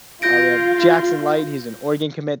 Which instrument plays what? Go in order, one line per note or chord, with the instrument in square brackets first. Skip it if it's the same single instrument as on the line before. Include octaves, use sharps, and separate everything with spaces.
[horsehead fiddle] F4 [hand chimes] G6 A#6 D7